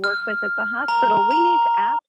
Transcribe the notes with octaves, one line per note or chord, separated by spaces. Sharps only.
F6
A#5
A#5